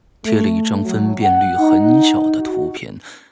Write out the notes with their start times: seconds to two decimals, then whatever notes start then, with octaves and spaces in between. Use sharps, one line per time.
0.25 A3
0.84 F#3
1.22 F#5
1.59 D#4
2.40 F#4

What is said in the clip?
贴了一张分辨率很小的图片。